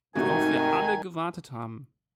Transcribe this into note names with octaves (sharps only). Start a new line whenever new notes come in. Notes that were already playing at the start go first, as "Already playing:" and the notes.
G#1 C3 D#3 A3 D#4 F#4 G#5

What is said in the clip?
worauf wir alle gewartet haben.